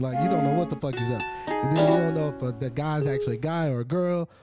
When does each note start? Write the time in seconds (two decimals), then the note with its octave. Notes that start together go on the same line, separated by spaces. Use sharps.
0.13 A3 C#4 G#4 F5
0.93 F#4 A5
1.20 A5
1.47 D#4 G#4
1.76 E3 G3 C#4
1.87 C#4 F#4
3.02 G#4